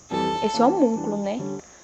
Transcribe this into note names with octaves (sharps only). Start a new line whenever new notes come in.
F2 E3 G3 A4
E3 A#3 C#4
E3 G3 D4
D3 G3 C#4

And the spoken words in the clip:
esse homúnculo, né?